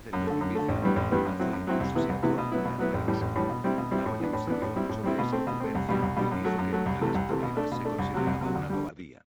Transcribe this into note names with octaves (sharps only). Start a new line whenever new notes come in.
F#2
D3 A3
F#2
D3 A3
A1
G2 E3 G3 B3
A1
G2 E3 G3 B3
F#2
F#3 C4 E4
F#2
F#3 C4 E4
C2
C3 E3 B3 E4
C2
C3 E3 B3 E4
B2
F#3 B3 E4
B2
F#3 B3 E4
A1
A2 E3 G3
A1
A2 E3 G3
B2
G3 C4 E4
B2
G3 C4 E4
A2
E3 B3 D4
A2
E3 B3 D4
A2
G3 C4 E4
A2
G3 C4 E4
B2
A3 C4
B2
A3 C4
C2
B2 G3
C2
B2 G3
F#2
F#3 A3
F#2
F#3 A3
C2
C3 E3 A3
C2
C3 E3 A3
B2
A3 D4
B2
A3 D4
C2
C3 F#3
C2
C3 F#3
D2
D3 G3